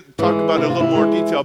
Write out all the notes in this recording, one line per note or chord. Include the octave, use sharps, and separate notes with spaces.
E3 G#3
C3 E4
F4
E4
E3 G#3